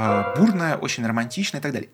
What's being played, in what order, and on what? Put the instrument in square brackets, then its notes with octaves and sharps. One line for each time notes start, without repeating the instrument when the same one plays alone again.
[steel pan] B4 C5 F5 C#6 D6 E6